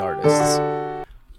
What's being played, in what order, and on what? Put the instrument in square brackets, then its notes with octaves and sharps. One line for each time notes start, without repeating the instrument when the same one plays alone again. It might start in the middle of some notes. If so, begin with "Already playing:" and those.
Already playing: [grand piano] G4
[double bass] D3 [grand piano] A4
[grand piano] F#4